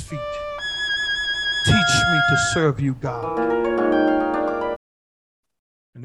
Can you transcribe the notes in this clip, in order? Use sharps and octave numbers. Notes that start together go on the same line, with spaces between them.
D5
G#6
F5
A#4
E3
A#2
A#4
C#5
G#2
G5
F5
D#4
D4
D6
B5